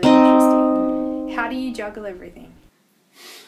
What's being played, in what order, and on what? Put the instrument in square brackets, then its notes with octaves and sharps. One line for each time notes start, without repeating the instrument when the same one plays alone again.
[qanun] C4 D#4 D#5